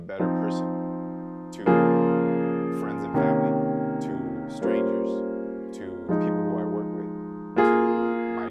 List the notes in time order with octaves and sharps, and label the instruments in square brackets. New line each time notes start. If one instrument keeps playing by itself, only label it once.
[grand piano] F3 C4 D#4
C#3 F3 A#3 F4 G#4
C3 D#3 A#3 C#4
G3 A#3 C#4 F4 C5
F3 G#3 D#4
A#3 F4 G#4